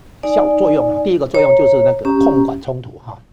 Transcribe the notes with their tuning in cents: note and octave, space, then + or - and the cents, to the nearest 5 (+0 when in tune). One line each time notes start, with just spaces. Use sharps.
D#4 +0 D5 +0 G#5 +0
C#5 -20 A#5 -5
C#4 +0 G4 +0 A#5 +0